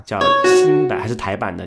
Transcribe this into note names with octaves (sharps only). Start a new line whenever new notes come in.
C#5
F#4